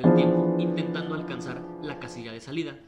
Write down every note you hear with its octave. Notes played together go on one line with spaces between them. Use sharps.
E3 F3 B3 D4 G#4